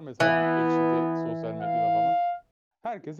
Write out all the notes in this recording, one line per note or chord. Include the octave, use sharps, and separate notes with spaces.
E3 B3
F5